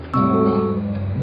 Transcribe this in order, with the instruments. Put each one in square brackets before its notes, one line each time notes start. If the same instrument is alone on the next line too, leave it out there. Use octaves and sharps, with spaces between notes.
[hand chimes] C4 C#6 E6
F#4 A4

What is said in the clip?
うん。